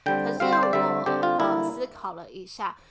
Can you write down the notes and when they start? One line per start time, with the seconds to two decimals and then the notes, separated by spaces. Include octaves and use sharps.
0.06 D3 G3 C4 G5
0.40 D3 G3 C4 F5
0.53 C5
0.63 D5
0.73 D3 G3 C4 E5
1.06 D3 G3 C4 G4
1.23 F4
1.40 D3 G3 A#3 E4